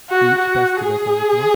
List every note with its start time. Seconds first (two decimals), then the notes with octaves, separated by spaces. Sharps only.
0.10 F#4
0.39 F#4
0.83 G#4